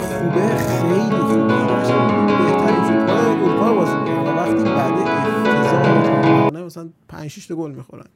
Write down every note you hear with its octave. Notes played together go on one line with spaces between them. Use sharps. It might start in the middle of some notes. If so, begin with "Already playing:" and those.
Already playing: F#3 A3 E4
C#3
E3 G#3
B2
F#3 C#4
D3
A3 C#4
A2
G#3 B3 F#4
B2
G#3 C#4
G#2
G#3 C#4
F#3
A3 E4
A2
E3 B3 F#4
E3
A3 C#4
G#3
C#4 F#4
E3
B3 D4
A2
F#3 C#4 G#4
E3
B3 E4 B4
A3
D4 F#4 B4
C#3
E3 G#3 D4
C#3
E3 G#3 B3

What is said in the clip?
خوبه خیلی خوبه. یعنی قشنگ می‌بینی بهترین فوتبال اروپا رو بازی می‌کنه و وقتی بعد افتضاح به تمام معنی مثلا 5 6 تا گل می‌خورن.